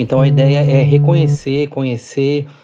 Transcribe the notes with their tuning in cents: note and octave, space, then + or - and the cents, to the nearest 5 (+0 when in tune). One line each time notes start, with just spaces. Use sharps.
D3 -25